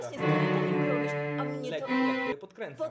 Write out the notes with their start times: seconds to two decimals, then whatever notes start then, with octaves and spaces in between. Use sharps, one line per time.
0.17 D3 D#3 F3 F#3 F#4
0.71 D3
1.86 C4 B4